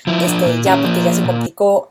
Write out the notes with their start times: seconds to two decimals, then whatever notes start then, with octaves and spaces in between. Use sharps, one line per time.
0.07 F3 E4
0.27 D4
0.46 A#2 A#3
0.66 C#4
0.85 F3 A#3
1.24 A#2